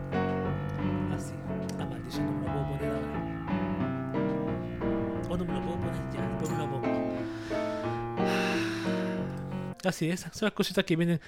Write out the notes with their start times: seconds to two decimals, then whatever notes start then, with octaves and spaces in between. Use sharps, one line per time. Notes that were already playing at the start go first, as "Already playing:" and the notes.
Already playing: F#1
0.12 F#2 F#3 A#3 F#4
0.45 G1
0.78 G2 F#3
1.12 F#1
1.46 F#2 F#3 A3
1.79 A1
2.13 G2 D3 A3
2.47 D2
2.80 D3 A3
3.14 A1
3.47 G2 F#3
3.80 C3
4.14 D#3 G3 A#3
4.47 A#1
4.81 A2 G3 A#3 D#4
5.15 A#1
5.48 A#2 F#3
5.82 C2
6.16 A#2 F#3 A3
6.49 A#2
6.83 A3 C4 D#4
7.17 A2
7.50 A3 D#4 A4
7.83 A#2
8.17 F#3 A#3 D#4 G4
8.51 A2
8.85 F#3 A#3 D#4
9.18 F#1
9.51 F#3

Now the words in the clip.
Así. Ah, maldición, no me lo puedo poner ahora. O no me lo puedo poner ya, después me lo pongo. Así es, son las cositas que vienen.